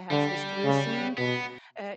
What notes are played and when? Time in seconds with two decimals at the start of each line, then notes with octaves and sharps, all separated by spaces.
0.11 D3 G3
0.64 C#3
1.18 B2 B3